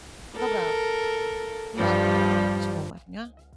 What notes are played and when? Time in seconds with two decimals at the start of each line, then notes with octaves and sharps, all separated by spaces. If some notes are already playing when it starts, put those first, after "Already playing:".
0.36 A4 A#4
1.76 G2 F3 G3